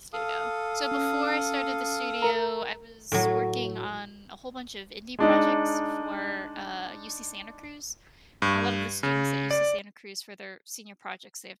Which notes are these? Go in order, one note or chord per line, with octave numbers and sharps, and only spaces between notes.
A4 F5 D#6
C#4
A#4 A#5
A2 F#3
G#3 D4 D#4
G2
C#3
D5